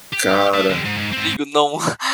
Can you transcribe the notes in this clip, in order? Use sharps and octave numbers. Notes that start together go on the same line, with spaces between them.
G4
E5 A5
D3 G3
G#2
G#2
G#2 C4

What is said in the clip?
Cara. Rodrigo, não.